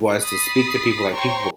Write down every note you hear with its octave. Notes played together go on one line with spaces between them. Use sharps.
B5 D#6 A6 B6 C7
C5 C#5 G5 A#5 C6 C#6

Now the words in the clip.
was to speak to people. Like people were